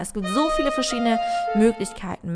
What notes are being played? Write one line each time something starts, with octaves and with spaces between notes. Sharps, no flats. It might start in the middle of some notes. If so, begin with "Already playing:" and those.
D#5
F5
A4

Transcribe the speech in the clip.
Es gibt so viele verschiedene Möglichkeiten.